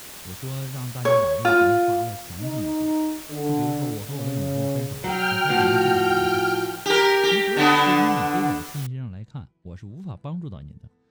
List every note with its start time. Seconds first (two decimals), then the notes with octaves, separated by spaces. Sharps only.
1.05 C#5
1.45 F4
2.41 D#4
3.31 D3
4.12 C#3
5.04 F#3 G5 F6
5.49 A2 F3 F#4
6.86 G4 A#4
7.23 G4
7.56 D3 B3 D4